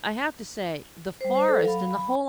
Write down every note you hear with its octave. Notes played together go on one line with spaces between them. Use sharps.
G3 C5
C5
A4
F#3 F5 B5
B5